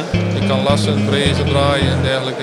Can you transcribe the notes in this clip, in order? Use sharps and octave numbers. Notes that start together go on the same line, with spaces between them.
G#2 F3
G3
G#2 F3
G3
G#3
G3
F2 C3 D#3
F3
D#3
F2 C3